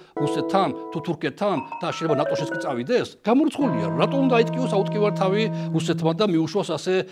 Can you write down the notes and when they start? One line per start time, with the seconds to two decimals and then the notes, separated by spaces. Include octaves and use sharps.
0.17 E4 A4 B4 E5 F#5 B5
1.57 A#5
1.72 A#5
1.92 E6
2.09 E5
2.26 C#5
2.38 E4
2.51 C5
3.61 E3 D#4 E4 C5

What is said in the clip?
რუსეთთან, თუ თურქეთთან და შეიძლება ნატოშიც კი წავიდეს. გამორიცხულია. რატომ უნდა აიტკიოს აუტკივარ თავი რუსეთმა და მიუშვას ასე